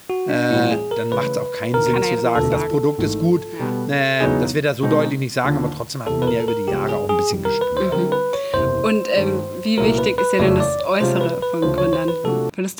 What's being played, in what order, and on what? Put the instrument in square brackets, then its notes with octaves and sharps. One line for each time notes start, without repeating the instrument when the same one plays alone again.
[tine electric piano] F#4
D4
[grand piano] A2 E3 G3 C4 F4 [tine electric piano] E4
[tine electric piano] G#4
A#4
[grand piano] C#3 E3 A3 [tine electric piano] B4
[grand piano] D#2 D3 F3 [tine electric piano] A#4
[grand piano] E1 D2 D3 F3 [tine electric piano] A4
[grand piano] G#1 G#2 E3 A3
B2 G3 B3
[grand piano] E2 C#3 F#3 B3 D#4 [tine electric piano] G#4
[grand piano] B2 G#3 C4 D#4
D#2 D3 F3
[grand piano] E2 C3 E3 [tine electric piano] A4
[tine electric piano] B4
A#4
A4
A#4
[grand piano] C#2 C#3 F3 G#3 B3 [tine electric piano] G4
[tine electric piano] G#4
G#4
[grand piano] C2 C3 D#3 G3
[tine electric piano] A#4
B4
C5
[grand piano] D3 G3 C4 E4 [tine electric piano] A#4
[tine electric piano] B4
C#5
[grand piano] F#1 E2 C3 [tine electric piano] C5
[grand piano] G2 D#3 G#3
[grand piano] C2 A#2 F#3 [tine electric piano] A#4
[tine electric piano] B4
B4
[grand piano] F#1 F2 C#3 E3 A3 [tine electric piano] D5
[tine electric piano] D5
C#5
[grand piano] C3 F3 G#3 C#4 F4 [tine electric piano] C5
[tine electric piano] B4
B4
[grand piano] D2 C#3 F3 [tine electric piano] C5
[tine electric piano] C#5
C5
B4
[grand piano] C3 F3 A3 D4 F#4 [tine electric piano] A4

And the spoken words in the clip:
äh, dann macht es auch keinen Sinn zu sagen, sagen, das Produkt ist gut. Ja. Äh, das wird er so deutlich nicht sagen, aber trotzdem hat man ja über die Jahre auch ein bisschen Gespür. Mhm. Und ähm, wie wichtig ist ja denn das Äußere von Gründern? Würdest